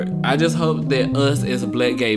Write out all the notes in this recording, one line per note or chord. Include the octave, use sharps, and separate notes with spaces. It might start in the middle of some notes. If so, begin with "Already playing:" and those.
Already playing: F#3
D#3
A#3
D#3
C4
B2
G3
D#4
C4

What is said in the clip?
it. I just hope that us as black gay